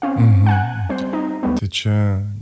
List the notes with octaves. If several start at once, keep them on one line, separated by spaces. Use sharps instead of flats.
C4 C#4 F5
F#5 G#5 F#6
G3 C4 C5
C4 D#4
D2 F#3 G3 B3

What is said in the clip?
Mhm. Tai čia